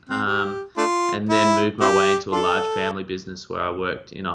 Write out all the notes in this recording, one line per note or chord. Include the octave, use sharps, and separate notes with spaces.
C4
G4
A3 D4 F4
E4
C4 E4 G4
D4 F4 A4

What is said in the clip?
Um, and then moved my way into a large family business where I worked in a